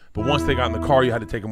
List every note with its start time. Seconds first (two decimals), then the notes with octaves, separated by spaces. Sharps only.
0.15 E2 E4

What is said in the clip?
But once they got in the car, you had to take them